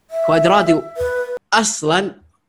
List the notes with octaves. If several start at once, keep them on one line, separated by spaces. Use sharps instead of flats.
E5
B4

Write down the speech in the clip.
كوادرادو أصلا